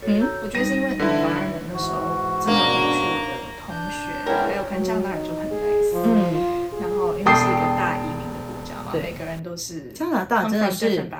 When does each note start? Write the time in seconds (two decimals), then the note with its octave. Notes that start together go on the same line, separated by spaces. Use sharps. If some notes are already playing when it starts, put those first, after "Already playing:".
0.02 F#4 A4 C#5
0.21 A#5 E6 G6
0.55 G3 D#4 A#6 D#7
0.99 D3 E4 B4
1.74 G#2 E3 F#4
2.47 B2 A#3 C#4 D4 A#5
3.70 D4 G6
4.27 G#3 B3 C#4 E4 A#4 G5
4.72 F#3
5.11 D#4
5.51 G#4
5.93 F3
6.32 F4
6.72 G#4
7.26 E1 A4 G5 A5 D#6 C7